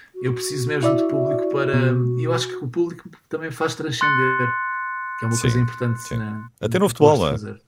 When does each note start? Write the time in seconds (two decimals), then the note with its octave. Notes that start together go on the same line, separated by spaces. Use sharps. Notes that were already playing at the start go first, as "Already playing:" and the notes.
0.15 F#4
0.83 E4 D5 E5
1.73 B2
4.01 C6 F#6 A6 C#7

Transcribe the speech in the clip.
Eu preciso mesmo de público para. E eu acho que o público também faz transcender, que é uma Sim, coisa importante. na- Até no futebol, não é?